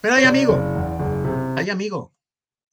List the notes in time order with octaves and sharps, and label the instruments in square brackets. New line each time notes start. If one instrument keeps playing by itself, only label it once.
[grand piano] C#5
C3 D5
F#1
E2
F#1
C3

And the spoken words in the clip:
Pero hay amigo, hay amigo,